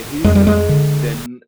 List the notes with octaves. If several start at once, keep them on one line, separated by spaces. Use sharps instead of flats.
F2 G#3
G3
G#3
D3